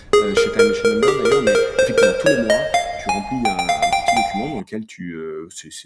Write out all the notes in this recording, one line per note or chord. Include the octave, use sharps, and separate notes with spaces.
G#4
A#4
A#4
A#4
G#4
G4
A#4
G#4
C5
A#4
C5
A#4
C5
C#5
D#5
F5
G#5
G5
G5
F5
F5
G5
F5
G5